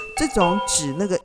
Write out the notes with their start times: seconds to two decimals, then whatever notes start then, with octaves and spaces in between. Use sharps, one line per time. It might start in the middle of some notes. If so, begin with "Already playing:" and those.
Already playing: A4
0.17 G5
0.41 C5 B5